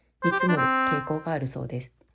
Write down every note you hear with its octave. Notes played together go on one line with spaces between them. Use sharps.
C5
G4
C5
D4
C4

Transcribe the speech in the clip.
見積もる傾向があるそうです。